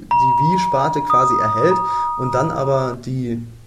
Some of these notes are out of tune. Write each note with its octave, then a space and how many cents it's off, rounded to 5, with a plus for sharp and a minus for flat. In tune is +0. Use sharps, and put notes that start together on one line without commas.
A#5 +45
D#6 -10
A#5 +40